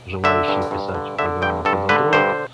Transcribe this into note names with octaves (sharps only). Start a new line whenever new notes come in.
D3 E5
G2
G2
D3
D3 E5
G2 G5
G2 A4
D3 B4
G2 C5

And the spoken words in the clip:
желающие писать программы под Android